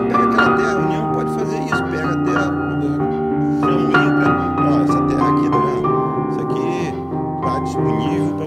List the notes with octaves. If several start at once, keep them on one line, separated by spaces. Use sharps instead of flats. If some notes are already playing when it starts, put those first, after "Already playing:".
Already playing: C2 A#2 D#6
A#2 D6
F6
D#2 D#6
D#3
D#2
D#3
F2 F6
D3 D#6
D#6
F2 F6
D3
D#2
D3
D#2 D#6
D3 F6
F2 D#6
D3 D#6
F2 D6
D3 C6
D2 C6
C3 D#3 D6
D2
C3 D#3
F2
C3 D#3
F2 C6
C3 D#3
G2